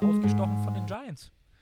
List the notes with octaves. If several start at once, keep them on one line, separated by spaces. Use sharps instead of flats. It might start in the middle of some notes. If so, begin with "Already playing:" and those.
G#3
G#2